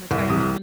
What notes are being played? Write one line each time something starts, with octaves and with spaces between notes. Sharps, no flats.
C2
C3 D#6